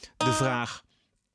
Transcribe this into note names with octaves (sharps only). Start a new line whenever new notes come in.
D#4